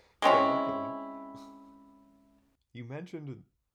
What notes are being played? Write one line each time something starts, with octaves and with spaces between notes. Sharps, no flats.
G#3 C4 C#4 E4